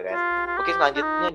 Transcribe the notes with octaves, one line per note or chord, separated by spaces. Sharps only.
F4
F4
G4
D4
D#4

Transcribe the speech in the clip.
kan mungkin selanjutnya